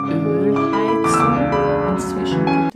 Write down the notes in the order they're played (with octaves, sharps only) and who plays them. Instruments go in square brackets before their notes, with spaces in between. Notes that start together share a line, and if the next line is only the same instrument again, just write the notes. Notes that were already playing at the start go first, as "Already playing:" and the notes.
Already playing: [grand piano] G#2 C#3 D6
D4
G#3
C#3
E4 D6
A3 B5
E4 B5
E2 D6
E6
C#2 D6
D4
G#3 B5
D4
F#2
F#2
F#2
E3
C#4 G#5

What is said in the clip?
Ölheizung. Inzwischen gibt